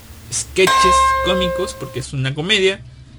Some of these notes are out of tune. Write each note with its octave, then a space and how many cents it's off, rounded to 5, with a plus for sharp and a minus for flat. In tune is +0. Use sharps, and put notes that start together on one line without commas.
C5 +25